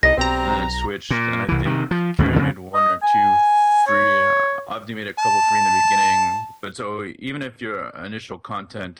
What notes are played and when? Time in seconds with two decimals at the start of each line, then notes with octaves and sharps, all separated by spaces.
0.03 C2 A2 D#4 D#5 A#6
0.17 B1 G3 C4 A#5
1.10 A#2
1.49 C2 E3
1.65 C3 D#3
1.91 F3
2.18 D2 G#2 D#3 C#4
2.34 F2 C#3 C4
2.74 D#5
3.03 G#5
3.87 C#5
5.19 A5